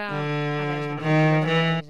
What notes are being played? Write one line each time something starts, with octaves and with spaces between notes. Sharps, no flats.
D3
D#3
E3